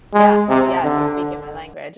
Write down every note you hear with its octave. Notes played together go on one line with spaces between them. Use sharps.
G#3
C3
D3